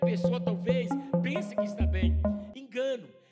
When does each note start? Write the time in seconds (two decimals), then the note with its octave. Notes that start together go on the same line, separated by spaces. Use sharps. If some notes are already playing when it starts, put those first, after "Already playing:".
0.02 F3
0.24 F3
0.47 F3
0.69 F3
0.91 C#4
1.14 F3
1.36 G#3
1.58 G#3
1.80 D#2
2.03 D#2
2.25 G#3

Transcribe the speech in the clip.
pessoa talvez pensa que está bem. Engano.